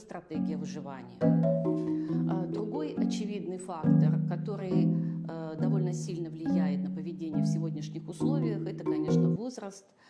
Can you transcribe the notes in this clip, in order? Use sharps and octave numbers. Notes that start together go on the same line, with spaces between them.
F#3 A#3 C#4
E3 A#3 C#4 B4 D#5
C#5 E5
D#4 F#4
D#4
E3 B3 E4
E4
E4 G#4
F#4 A#4
F#3 A#3 C#4
D#3 F#3 A#3 C#4
E3 G#3 B3 D#4 F#4
D#3 A#3 C#4
F#3 C#4
D#3 G#3 C#4
D#3 A#3 C#4 D#4 F#4
E4
D#4 F#4
E3 B3 F#4 A#4